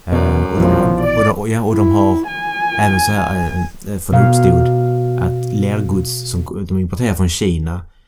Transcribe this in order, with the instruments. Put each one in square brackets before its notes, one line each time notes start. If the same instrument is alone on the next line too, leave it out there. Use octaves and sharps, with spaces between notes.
[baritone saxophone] F#2 [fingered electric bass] B2
[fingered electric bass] A#1 B2 E3 [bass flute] F3
[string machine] D5
[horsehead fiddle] E4
G#5
[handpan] B2 F5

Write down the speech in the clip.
Eh, och, de, och, de, och, ja, och de har även så här, eh, för det uppstod att lergods som de importerade från Kina